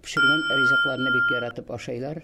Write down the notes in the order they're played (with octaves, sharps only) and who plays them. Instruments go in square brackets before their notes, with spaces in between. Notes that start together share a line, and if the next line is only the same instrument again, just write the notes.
[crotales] F6